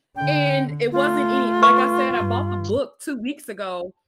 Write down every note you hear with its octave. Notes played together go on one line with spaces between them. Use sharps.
D3 G5
A3 F4
B4 C#6
G2